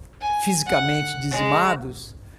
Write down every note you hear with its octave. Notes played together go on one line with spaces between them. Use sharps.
G#5
F#5
G#3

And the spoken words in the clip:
fisicamente dizimados